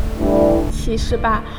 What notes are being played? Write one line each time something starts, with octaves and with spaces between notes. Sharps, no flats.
A2 E3 G3 D4 G4